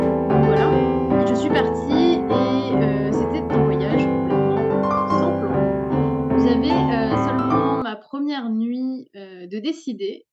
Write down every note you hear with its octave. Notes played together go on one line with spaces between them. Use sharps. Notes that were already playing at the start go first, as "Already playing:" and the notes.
Already playing: E2 E3 G3 C4 A4
D2 D3 G3 C4 G4
A4
G4
E2 E3 C4
A2 G3 C4
E2 E3 A3 A4
C2 C3 A3 C4
A2 G3 C4 C5
D2 D3 G3 C4
E2 E3 A3
D2 D3 C4 A4
G2 E3 C4
G2 D3 G3 C4 G4
A4
G2 G3 C4 A5
C6
D6
C6
G2 E3 G3 C4 C6
D2 C3 G3
E2 D3 A3 C4
E2 C3 A3 C4
D2 D3 C4 A5
A2 G3 C4
E6
A2 E3 A3 C4 D6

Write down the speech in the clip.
donc voilà. je suis partie et c'était un voyage complètement sans plan. J'avais euh, seulement ma première nuit euh, de décider.